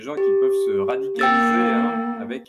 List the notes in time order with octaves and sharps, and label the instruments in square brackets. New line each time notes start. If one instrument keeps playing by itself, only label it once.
[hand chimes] G4
[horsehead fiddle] A#3 [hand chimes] G5 E6 A6